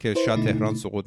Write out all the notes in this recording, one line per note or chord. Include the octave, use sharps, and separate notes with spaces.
E4 B4 C5
B2 D3 A3 D#4 E4